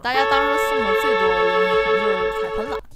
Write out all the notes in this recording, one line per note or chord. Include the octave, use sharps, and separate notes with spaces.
A4 C#5